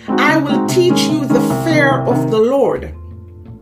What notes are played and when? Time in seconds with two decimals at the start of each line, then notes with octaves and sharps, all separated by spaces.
0.08 G#3 C4 D#4 F#4
0.28 C#3
0.49 G#3 C4 D#4 F#4
0.69 C3
0.89 D#3 G#3 C#4
1.09 C3
1.30 D#3 G#3 C#4
1.50 C2
1.70 C3 D#3
1.91 C2
2.11 C3 D#3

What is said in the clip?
I will teach you the fear of the Lord.